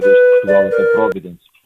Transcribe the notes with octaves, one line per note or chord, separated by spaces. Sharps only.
B4
D5
A#4